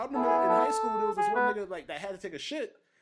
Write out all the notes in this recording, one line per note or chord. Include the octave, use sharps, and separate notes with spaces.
B3 E4 G#4 A4
G#4
A4
G#4
B3 B4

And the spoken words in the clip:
I remember in high school there was this one nigga like that had to take a shit,